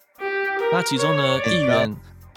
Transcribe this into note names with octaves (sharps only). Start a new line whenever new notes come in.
G4
A#4
C#5
D5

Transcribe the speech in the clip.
那其中呢，议员，